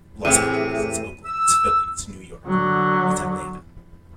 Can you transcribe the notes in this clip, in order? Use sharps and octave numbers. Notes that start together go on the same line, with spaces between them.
A2 C3 E3 G#4 D#7
E6
D3 F#3